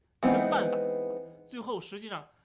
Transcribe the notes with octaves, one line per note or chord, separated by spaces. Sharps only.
E3 G#3 B3 C4 D#4